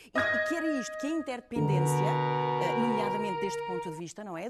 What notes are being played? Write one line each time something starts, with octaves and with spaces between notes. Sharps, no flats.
D#5 D#6 G#6 A#6
B2 D3 A#4